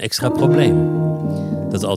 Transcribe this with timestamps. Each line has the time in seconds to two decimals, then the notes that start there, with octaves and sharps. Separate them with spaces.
0.22 D4
0.30 D#4
0.39 D#3 F4
0.67 D#3
0.95 D#3
1.24 G2
1.52 G2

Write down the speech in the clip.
extra probleem. Dat al